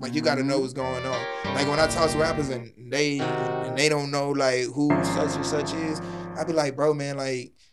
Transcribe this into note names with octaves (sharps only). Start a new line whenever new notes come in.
E2 D5
F4 G4 A#4 C#5
G2 C3 G3 A3 G4
G1 C2 A#3 F4
C3 D#3 F#4
G#1 F3 C#4 E5 A#5 C7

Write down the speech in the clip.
Like you got to know mm-hmm. what's going on. Like when I talk to rappers and they and, and they don't know like who such and such is, I be like, bro, man, like